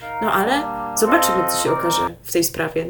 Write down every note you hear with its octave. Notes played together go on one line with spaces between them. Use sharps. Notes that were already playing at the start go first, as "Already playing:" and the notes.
Already playing: D#4 A#4 F5
G3 A#3 D4
C4 F4 A4 D#5
C4 D#4 A#4 D5